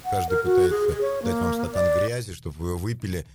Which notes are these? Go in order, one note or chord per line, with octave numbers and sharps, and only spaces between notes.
F#5
A#4
F#4
G#4
G#4
C#5
A#3
D5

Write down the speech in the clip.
Каждый пытается дать вам стакан грязи, чтобы вы его выпили.